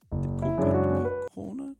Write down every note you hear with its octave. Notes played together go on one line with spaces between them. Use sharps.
F#1
E4
F#2 C#3 G#3 D4
F#4
B4